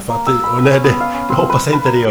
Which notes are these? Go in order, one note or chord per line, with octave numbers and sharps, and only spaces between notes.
A#3
E6
B5
B4
C#4
B3
F5
C#4
C4
B4
B4
A#4